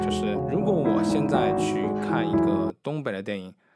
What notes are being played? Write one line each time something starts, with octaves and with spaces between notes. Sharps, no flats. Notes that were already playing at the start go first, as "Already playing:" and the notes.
Already playing: E1 G#3 F#4
E1
C#3
E2
G#2 E4
G#1
G#1 F#4
G#1
G#3
E3
F#2 E4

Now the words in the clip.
就是如果我现在去看一个东北的电影，